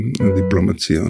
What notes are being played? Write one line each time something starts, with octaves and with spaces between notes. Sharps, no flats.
F#2 B4